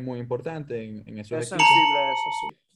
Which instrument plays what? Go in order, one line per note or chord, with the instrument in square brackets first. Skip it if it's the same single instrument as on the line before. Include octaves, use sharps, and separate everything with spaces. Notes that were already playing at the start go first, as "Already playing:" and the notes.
[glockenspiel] A5 A#5 C#7 F#7